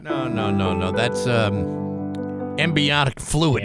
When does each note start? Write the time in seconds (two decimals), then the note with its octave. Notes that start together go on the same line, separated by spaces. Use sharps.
0.10 D3 E4
0.31 G2
0.38 G4
0.51 G2
0.65 A4
0.73 G2
0.93 G2 B4
1.13 B3
1.34 G2
1.56 D3
1.76 G2
1.98 D3
2.18 B3
2.40 B3
2.60 G2